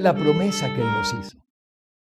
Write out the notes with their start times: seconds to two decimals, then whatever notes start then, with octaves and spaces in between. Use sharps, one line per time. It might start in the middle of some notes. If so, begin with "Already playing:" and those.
Already playing: G3 D4
0.16 A4
0.47 A4
0.79 A#4